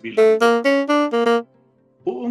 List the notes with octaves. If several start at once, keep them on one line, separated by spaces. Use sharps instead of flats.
A3
A#3
C#4
D4
A#3
A#3